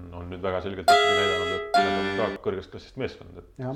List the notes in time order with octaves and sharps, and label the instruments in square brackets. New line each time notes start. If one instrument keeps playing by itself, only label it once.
[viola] G#4 E5 [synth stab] F5
[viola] G3 D4 [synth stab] F5